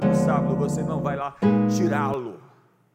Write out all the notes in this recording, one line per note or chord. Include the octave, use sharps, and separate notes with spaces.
D#2 D3 F3 G#3 B3
A#2 G#3 D#4 G#4 B4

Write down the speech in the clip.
no sábado, você não vai lá tirá-lo?